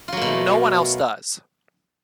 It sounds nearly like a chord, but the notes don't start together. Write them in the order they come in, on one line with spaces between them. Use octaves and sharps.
F4 F#3 A#3 B2 A3